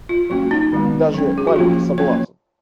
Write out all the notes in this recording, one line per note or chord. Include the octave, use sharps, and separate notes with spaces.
F4
F#3 A#3 C#4 F#4
D#4
D#3 G#3 B3
F#3 C#4
G#4
F#4
F3 A#3 C#4 F4
F#3 A#3 C#4 C#5